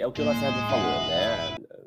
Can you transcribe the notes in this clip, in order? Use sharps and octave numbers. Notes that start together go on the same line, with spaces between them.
D1 A2 G#3 A#3 C5
E1 G2 D4 B4 E5 F#5 C7
E4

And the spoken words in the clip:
É o que o Lacerda falou, né?